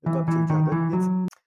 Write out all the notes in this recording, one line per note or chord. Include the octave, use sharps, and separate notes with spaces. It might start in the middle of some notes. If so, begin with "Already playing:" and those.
E3
E3
D#3
E3
F#3